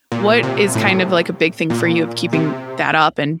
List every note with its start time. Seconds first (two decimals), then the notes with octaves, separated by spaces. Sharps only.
0.12 A#2
0.43 C3
0.75 A2
1.70 A#2
2.33 C3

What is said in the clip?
What is kind of like a big thing for you of keeping that up and